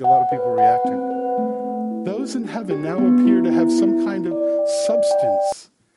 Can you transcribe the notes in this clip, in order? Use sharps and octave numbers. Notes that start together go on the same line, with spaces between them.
F#5
B4
F#5
C4
B4
A3
C4
E4
G4
D4
G4
B3
E4
E4
E4
E4
D5
G5
D5
G5